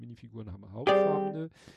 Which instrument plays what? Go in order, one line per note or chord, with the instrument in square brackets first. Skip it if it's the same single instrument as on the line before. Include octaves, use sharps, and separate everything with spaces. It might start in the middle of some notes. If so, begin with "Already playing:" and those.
[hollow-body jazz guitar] G3 C4 G4 [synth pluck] G#4 D5